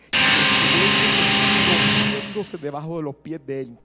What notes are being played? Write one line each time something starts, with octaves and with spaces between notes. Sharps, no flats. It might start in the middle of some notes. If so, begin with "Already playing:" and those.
C#2 C3